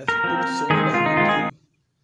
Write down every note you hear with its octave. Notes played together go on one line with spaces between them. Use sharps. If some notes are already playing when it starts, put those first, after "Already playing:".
A#4
F3 C4
D#3 G#3 C4 G#4
F4
D#4
D#3 G#3 C4 F4
G#4